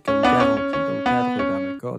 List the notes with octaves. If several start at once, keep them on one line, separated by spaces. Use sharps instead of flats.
C#4
B3 D4
C#4
C#4
C#4
B3
C#4